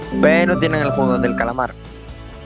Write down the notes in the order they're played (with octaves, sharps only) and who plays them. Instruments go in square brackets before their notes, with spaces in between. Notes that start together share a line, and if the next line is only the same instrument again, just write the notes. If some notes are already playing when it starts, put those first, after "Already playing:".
Already playing: [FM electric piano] A4 A5
G3 C4
E6
B2 D5 D6
D6
E5 E6
G3 C4 F6
E5 E6
E6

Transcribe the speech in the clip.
Pero tienen el juego del calamar.